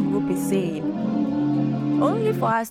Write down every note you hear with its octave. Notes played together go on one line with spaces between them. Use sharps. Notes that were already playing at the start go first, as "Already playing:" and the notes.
Already playing: D#3 G3 B3 C#4
D4
C#3 F#3 A3 C4 D#4 F4
D4
C#4
D4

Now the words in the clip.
group is saying, only for us